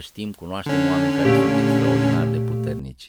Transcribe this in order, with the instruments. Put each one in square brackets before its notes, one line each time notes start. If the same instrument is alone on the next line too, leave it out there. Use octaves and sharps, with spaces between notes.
[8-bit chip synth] D3 C#4
[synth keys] A#2 A3 G4